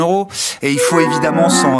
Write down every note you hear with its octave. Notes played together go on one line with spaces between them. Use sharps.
B4
E4 F#4
B3 D4
F#3 G3 B3 C#4
B3 C4 F4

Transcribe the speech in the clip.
euro. Et il faut évidemment s'en